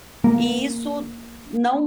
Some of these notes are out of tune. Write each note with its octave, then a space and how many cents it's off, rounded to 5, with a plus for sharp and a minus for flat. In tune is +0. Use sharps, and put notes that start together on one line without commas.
A#3 +0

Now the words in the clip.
E isso não